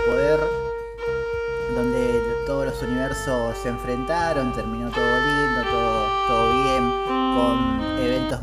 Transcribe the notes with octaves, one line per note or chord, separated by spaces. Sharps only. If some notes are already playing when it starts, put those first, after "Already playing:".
Already playing: A#4
A#4
A4
G4
A4
G4
C4
D#4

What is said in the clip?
poder, donde todos los universos se enfrentaron, terminó todo lindo, todo, todo bien, con eventos